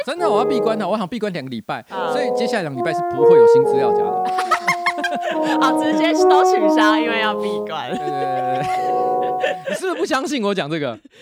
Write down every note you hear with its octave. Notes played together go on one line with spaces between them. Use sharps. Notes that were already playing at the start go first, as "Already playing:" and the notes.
D#2 D#3 G#3 B3 G#4
F2 F3 G#3 B3
F4
A#4
A#2 F#3 A#3 G#4
F#4
F4
F#2 F3 B3 D#4
F#4
D#4
G#2 F3 G#3
F#4
D#2 C#3 F#3 B3